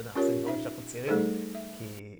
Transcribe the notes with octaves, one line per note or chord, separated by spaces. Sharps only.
C#4 F4 G4 A#4 C#5
D#4 E5
G3 A3 D#4 G#4 A4 C5
E5